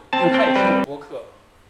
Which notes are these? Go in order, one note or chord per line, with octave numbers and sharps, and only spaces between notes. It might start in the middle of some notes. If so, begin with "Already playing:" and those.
C4 A5
C4 G5
G3 B4